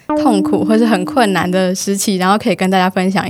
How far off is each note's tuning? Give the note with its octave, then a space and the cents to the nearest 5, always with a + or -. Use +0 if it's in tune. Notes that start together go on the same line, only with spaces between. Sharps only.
D#4 -45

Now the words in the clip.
痛苦或是很困难的时期，然后可以跟大家分享？